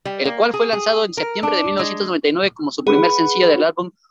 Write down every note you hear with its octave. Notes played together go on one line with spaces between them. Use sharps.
G3
A#3
G#4
G#4
A#4
D4
G#3
G#4 B4 F#5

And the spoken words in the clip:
el cual fue lanzado en septiembre de 1999 como su primer sencillo del álbum